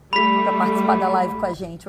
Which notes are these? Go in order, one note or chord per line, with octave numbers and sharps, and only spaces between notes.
G3 A3 B5 B6